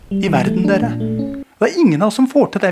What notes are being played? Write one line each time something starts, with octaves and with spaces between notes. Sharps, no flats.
G3
E3
A3
D4
A#2
A3
C#4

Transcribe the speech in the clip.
i verden. dere. Det er ingen av oss som får til det.